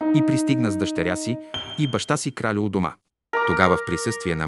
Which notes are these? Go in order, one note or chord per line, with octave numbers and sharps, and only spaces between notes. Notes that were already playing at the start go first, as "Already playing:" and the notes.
D#4
G7
A#4 A#5 D6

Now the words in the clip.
и пристигна с дъщеря си и баща си кралю у дома. Тогава в присъствие на